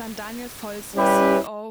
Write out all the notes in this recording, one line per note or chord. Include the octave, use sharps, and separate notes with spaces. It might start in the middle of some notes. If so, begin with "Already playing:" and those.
G3 C#4 E4 G4 B4